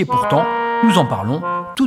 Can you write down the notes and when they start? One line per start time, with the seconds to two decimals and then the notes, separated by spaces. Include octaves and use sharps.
0.10 B3
0.22 G#3
0.36 A#3
1.40 F3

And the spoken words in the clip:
et pourtant nous en parlons tout